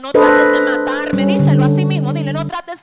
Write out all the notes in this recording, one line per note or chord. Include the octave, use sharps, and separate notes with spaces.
D4 A4 B4 C5 D#5
G3 C#4
D3